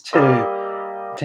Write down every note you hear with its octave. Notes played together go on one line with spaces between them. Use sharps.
G3 A#3 D#5 E6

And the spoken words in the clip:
to to